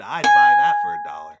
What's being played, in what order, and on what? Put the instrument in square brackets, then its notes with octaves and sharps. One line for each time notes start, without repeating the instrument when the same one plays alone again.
[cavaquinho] G#5